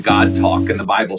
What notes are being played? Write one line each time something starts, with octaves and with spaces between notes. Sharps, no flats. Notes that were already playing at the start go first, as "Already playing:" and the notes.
F#2 C#4 E4